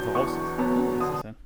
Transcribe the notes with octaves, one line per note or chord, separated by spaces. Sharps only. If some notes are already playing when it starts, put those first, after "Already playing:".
Already playing: E2 B2 F#3 B3 D4 G6
E2 C#6
B2 F#3 B3 D4
D3 D#6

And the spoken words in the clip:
voraus ist. Uh, ist das ja.